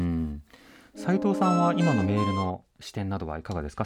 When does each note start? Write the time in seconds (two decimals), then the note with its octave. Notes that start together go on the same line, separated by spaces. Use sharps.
0.96 G#3 C4 D4
1.42 E6
1.79 C5
2.17 C6